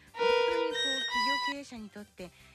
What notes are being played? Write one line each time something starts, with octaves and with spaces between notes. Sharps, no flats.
A#4 B4
G6 A#6
B5